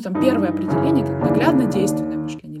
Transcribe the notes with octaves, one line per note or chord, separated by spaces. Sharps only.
G2 E3 D#4
F#2 C#3 E3
D#2 C#3 E3 D4
D#2 D#3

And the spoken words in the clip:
там первое определение— это наглядно-действенное мышление